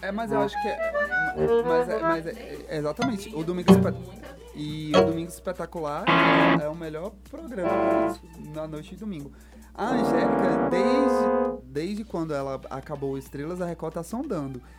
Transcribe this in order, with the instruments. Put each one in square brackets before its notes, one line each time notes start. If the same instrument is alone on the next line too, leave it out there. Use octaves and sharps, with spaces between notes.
[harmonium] C#3
G#5
E5
D5
F#5
D#2
A#3
B3
A3
E4
[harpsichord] F5 B5
B1 F#2 G3 F#4
E4 F#4 A#4 C#5 E5
[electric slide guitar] E3 F3 C#4
[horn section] A2 F#3 G3 E4 F4
[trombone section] D3 E3 G3 A#3 B3 C#4
A#3 B3 G#4 B4 C5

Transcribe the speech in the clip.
É, mas eu acho que é. Mas, é- mas é, exatamente. O Domingo E o Domingo Espetacular é, é o melhor programa pra isso, na noite de domingo. A Angélica, desde, desde quando ela acabou Estrelas, a Record tá sondando.